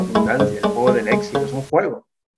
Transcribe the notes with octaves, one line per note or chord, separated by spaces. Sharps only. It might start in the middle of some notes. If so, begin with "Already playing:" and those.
Already playing: F#3
G#3 E4
G#2
G#3 D4
G#3
G#3
C#3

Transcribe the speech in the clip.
abundancia, el juego del éxito. Es un juego.